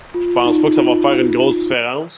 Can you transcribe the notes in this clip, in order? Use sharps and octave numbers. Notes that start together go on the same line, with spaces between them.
F4
D#4
F4
F4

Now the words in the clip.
Je pense pas que ça va faire une grosse différence.